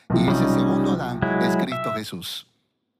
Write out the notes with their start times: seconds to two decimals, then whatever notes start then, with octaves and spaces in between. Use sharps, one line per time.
0.10 B1 C3 F3
0.28 G3 C#4 D#4
1.22 F#3 G#3 E4
1.72 E5